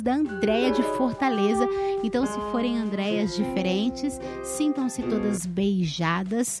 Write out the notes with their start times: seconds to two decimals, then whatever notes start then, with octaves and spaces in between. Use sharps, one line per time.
0.25 G4 F#6
0.44 F#4 G#4
0.61 D#4 C#5 D5 G#5 B5
0.76 C#5 D#5
1.16 G4
2.23 G#3
3.10 F3 B5
3.40 C4
4.20 G4 C5 D#5
4.81 A5
5.01 B2 F4 G#4 A5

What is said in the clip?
da Andréia de Fortaleza. Então, se forem Andréias diferentes, sintam-se todas beijadas.